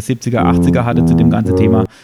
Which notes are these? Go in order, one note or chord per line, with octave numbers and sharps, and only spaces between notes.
F2
E2
F#2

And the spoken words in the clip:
70er, 80er hatte zu dem ganzen Thema,